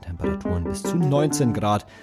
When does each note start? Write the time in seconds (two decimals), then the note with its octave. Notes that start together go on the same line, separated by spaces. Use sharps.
0.24 G3
0.45 G#3
0.65 G3
0.85 G3
1.00 F#3
1.16 F3
1.31 D3